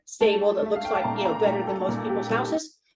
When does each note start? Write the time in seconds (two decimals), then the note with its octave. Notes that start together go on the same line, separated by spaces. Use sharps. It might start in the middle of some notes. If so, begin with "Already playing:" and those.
0.21 A3 A5
0.62 A3 E5
0.75 F5
0.85 G5
0.95 A5
1.04 A#2 A#5
1.25 A#5
1.46 A3 G5
1.67 A4
1.89 A#2
2.09 G4
2.30 A#2 A4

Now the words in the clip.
stable that looks like you know better than most people's houses.